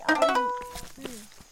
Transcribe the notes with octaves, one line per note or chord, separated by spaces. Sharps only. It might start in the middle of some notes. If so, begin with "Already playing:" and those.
D#4
D4
E5
F#4
B4